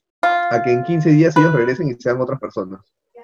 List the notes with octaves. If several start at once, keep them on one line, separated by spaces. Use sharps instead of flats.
F4
B4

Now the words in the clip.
a que en 15 días ellos regresen y sean otras personas?